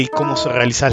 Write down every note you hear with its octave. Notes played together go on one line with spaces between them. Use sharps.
A4
D#4
E4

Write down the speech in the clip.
y cómo se realizás